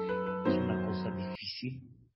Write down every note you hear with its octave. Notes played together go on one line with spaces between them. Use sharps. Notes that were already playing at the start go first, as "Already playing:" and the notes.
Already playing: F#2 A4
B4
B4
F#2 D#3 F#3 B3 C5